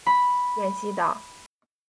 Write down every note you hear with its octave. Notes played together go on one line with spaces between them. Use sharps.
B5